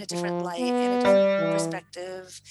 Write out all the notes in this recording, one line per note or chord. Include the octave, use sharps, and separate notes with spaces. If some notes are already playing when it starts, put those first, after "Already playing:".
F3
B3
G3
E3